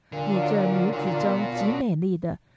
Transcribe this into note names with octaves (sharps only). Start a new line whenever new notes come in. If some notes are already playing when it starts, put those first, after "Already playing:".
A#2 D3
F#3 A#3 D4 F4
A#2
F#3 A#3 D4 F4
A#2 D3
D3
F#3 A#3 D4 F4
B2
A#2
F#3 A#3 D4 F4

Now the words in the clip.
你这女子中极美丽的，